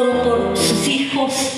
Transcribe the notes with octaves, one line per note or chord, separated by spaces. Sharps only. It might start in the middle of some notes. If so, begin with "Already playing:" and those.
Already playing: C5
E2
G3
E3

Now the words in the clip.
por sus hijos,